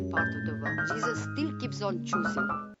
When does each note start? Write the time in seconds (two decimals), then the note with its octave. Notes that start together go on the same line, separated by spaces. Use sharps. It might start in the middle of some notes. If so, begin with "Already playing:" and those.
Already playing: F#2 G3
0.17 A2 G6 A6
0.41 A2
0.66 D#3 G#6 A#6
0.78 F6 G6
0.90 D#3 E6 F#6
1.03 D#6 F6
1.14 G#2
1.39 G#3
1.64 C#3
1.88 A#3
2.12 G#3 D#6 F6
2.25 E6 F#6
2.37 G#3 D#6 F6
2.49 D6 E6